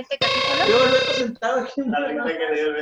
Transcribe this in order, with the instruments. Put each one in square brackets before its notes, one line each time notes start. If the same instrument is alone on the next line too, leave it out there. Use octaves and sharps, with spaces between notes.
[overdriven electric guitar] C5 C#5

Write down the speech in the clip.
este capítulo? Yo Alberto sentado aquí.